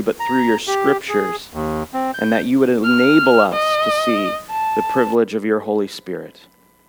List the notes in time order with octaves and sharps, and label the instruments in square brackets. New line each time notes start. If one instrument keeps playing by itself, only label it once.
[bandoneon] A#5
G4
G#4
D#2
C4
G6
[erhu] F6
D#5
A5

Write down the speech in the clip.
but through your scriptures, and that you would enable us to see the privilege of your Holy Spirit.